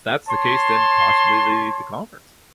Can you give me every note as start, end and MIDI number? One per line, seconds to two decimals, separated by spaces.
0.28 2.00 73
0.28 2.00 81
0.28 2.00 84